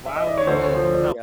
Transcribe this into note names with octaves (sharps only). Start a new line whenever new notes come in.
E5
D#5
D5
C#5
D2 C5
C#5
F3 C5
D5